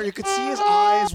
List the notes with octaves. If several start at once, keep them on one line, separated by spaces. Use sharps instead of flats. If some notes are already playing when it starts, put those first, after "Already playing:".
G4
G#4